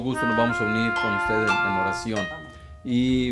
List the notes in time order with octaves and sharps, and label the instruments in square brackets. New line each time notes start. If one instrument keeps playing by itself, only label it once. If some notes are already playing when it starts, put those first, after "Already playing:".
[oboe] D#4
F4
[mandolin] D4 C6
A5 D6 F6
D#5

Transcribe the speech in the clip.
gusto nos vamos a unir con usted en, oración. Y